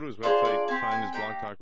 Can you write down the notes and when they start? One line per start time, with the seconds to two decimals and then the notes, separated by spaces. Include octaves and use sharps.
0.23 D4 F4 G#4 C5
0.45 D5
0.68 C4 G4 G#5
0.91 G#5
1.13 A#3 D#4 G4 G5